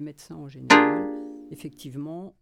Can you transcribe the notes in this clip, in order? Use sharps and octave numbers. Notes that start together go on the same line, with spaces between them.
A#3 D4 F4 G4 G#4